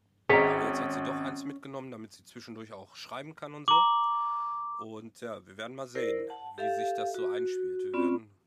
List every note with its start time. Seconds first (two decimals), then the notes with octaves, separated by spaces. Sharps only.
0.30 G#1 C#4 G#4 C#5 E5 G5 A#5
3.68 A#5 D6 F#7
5.95 E4 A#4 C5 D5
6.30 F#5 A5
6.58 G4 A4 E5 F5
7.14 F#4
7.94 C4 C#4 F4 D5 B5